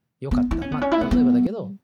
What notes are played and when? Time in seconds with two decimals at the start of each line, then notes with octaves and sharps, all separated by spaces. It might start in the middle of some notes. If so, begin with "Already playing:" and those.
0.31 B3
0.51 E4
0.62 C#4
0.72 B3
0.81 C#4
0.92 E4
1.01 B3
1.11 B3